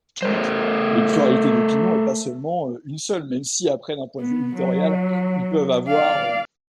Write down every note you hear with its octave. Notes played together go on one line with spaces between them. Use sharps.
A3 A#4 C5
B3
F#3
D5 F5